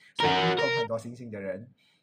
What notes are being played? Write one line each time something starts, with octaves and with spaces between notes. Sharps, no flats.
F#4 A#4
A#4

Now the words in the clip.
所以第一宫很多星星的人，